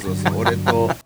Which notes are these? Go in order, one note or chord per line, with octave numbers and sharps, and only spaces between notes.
G2 D3 F#3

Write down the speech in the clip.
そうそうそう。俺と